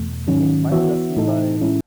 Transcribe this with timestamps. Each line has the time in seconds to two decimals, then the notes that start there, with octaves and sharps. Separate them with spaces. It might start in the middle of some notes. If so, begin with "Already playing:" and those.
Already playing: E2 B2 A3
0.27 G#2 D#3 F#3 C#4
0.72 E3 B3 F#4 C#5 E5
1.17 A2 E3 A3 D#4 A4
1.61 A2 E3 G#3 C#4 E4